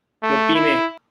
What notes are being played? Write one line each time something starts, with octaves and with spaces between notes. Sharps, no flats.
A3
E4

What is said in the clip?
que opine